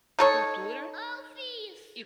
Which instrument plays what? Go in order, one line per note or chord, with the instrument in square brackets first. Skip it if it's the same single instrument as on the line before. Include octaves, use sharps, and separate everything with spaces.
[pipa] D#4 A4 C#5